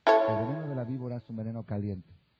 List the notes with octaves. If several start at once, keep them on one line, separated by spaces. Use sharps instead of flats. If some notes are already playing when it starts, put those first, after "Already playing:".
E4 A4 C#5